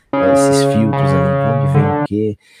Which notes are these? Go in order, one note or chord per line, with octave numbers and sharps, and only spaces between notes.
C#3
C#3
D3